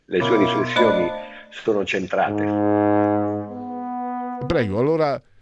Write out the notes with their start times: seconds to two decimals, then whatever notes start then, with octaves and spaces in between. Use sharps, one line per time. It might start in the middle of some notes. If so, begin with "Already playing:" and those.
0.20 F#2 B2 E4 F4 D6
0.76 A3 D4 B4 C5 D#5 B5
2.28 G#2
3.49 B3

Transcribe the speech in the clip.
le sue riflessioni sono centrate. Prego, allora